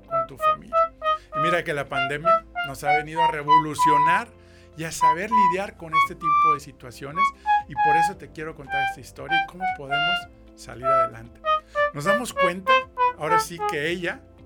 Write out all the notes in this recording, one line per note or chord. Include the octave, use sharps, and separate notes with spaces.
E5
D#5
E5
D#5
D#5
F5
E5
F5
F#5
A#5
B5
B5
B5
B5
C#6
D6
C#6
G#5
G#5
G5
G5
F#5
F5
E5
D#5
D5
D5
C#5
C5
B4
A4
G#4